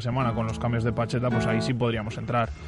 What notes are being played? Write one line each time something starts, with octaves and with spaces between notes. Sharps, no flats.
A2 E3 E4
A2 E3 F#4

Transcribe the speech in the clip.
semana con los cambios de Pacheta, pues ahí sí podríamos entrar